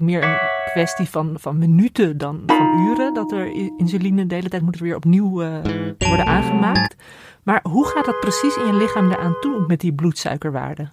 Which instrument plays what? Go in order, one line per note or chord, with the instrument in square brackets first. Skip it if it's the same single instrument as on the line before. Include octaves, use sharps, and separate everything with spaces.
[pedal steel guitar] C#5 E5 F#5 D6
[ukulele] D#4 F4 B5
[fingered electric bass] G#2 E3
[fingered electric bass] A#1 F#3 [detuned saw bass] F#2 [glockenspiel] A5 D7 F7
[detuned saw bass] B1 [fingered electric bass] C3 A3
[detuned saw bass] F#3
[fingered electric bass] G#2 [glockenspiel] G#5 G#6 A6
[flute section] G#4 B4 C6